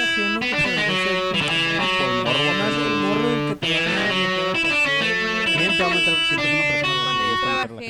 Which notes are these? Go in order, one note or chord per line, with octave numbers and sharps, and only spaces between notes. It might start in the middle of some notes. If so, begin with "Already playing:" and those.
Already playing: E4
B3
D4
B3
G#3
F#3
E3
D3
E3
F#3
D3
E3
A3
G#3
F#3
E4
E4
D4
C#4
A3
E4
E4
E4
F#4
E4
D4
F#4